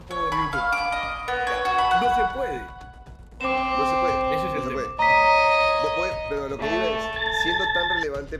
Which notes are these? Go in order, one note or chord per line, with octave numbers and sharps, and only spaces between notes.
C#5
B5
F5
D6
D#5
B3
C#5
F#4
B5
F#5
C4 D6 E7
C#5 D#5 A#5 B6
A3
A5 A6